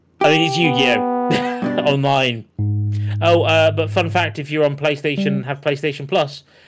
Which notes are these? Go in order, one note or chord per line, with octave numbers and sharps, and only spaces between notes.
G4
B3
G2 B2 D4
G#2
G3